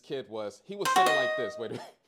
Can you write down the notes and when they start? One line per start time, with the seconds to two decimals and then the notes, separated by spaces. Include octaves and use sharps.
0.85 C5
0.96 F#4
1.06 D#5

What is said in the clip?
kid was he was sitting like this. Wait,